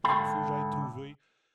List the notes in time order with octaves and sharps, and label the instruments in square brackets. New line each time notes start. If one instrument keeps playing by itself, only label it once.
[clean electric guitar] G#2 D3 A4 F5 G5 B5